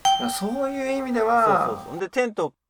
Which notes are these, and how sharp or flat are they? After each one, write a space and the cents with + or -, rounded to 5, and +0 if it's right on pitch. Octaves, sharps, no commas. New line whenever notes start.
G5 -5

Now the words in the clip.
そういう意味でそうは、そうそう。で、テント、